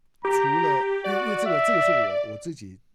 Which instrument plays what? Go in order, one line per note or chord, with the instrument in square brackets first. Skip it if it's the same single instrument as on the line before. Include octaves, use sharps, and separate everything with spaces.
[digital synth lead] G4 [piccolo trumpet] A#5
[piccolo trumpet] F#4 [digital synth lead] D5
[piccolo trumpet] E5